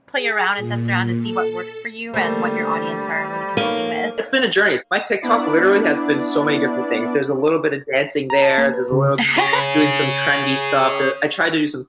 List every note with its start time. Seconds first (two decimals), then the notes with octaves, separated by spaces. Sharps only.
0.15 G#4
0.57 A#2
1.19 A4
2.14 D3 G3 A3 A#3 C5
3.57 A#3 D#4 C#5
5.22 B3 D4 E4 D5
8.30 A#5
8.42 A5
8.58 A#3
8.73 B4
8.92 C#3
9.37 G#4 C#5